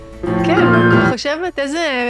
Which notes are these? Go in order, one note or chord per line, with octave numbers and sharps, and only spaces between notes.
A2 F3
A#2 F3 F6
G6
A2 E3 G3 F6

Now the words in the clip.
כן, ואני גם חושבת איזה,